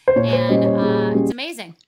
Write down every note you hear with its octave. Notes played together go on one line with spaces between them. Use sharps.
C5
A#2 C#5
C5
G3 C#4 D#5
C#5
A#2 G#4
G3 C#4